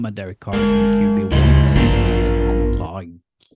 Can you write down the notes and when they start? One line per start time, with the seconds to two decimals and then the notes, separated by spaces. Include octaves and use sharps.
0.53 G1 G#3 A#4
1.31 D2 G#2 C#3 E4 D#5
1.76 A1 G2 A#3 B3 D4 F4 A#4